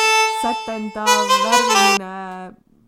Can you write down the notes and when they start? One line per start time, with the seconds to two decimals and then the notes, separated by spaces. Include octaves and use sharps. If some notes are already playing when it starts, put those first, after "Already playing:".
Already playing: A4
1.07 B4
1.29 C5
1.52 B4
1.70 A4
1.75 G4